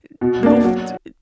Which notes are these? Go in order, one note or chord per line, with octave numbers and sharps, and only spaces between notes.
B2
A#3 D4
F#3